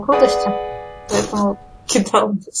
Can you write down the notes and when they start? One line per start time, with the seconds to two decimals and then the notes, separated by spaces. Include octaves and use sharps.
0.12 G#4 B4 D5 F#5 D#6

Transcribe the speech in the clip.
крутости, поэтому кидал.